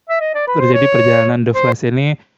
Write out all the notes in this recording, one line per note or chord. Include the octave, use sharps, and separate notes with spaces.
E5
D#5
D5
B4
C5
C#5
C5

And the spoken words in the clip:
terjadi perjalanan The Flash ini